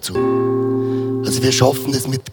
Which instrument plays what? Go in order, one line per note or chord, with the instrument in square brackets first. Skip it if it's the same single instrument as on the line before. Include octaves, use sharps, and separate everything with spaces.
[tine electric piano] A#2 [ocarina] C4 [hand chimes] G4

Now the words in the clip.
zu. Also wir schaffen das mit